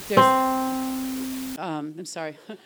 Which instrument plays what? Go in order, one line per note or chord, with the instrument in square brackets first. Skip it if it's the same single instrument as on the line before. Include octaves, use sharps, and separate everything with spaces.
[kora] C4